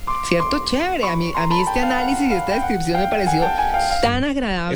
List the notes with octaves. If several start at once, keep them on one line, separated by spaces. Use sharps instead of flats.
C6 D6
C6 D6
B5 C#6
A#5 C6
A5 B5
G5 A5
F5
F#5
F5
G5
F#5
F5 G5
F#5 G#5
G5 A5
F#5 G#5
F5 G5
F5